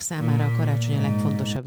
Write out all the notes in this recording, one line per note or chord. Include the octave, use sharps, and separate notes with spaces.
A#2
G#2